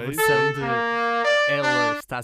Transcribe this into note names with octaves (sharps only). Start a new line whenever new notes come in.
A4
A#3
D5
D4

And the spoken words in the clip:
é isso, versão é isso. de ela está